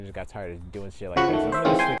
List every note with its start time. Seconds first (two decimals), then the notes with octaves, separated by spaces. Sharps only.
1.16 C#3 F3 F#4 B5 C#6 F#6
1.29 D#3 A3
1.52 C5 E5
1.65 D#3 E3 G#3 C4 C#4 F4
1.79 G5 G#5 C6